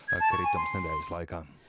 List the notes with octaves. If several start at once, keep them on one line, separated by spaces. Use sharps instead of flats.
G#6
A5
C#6
G#5
C6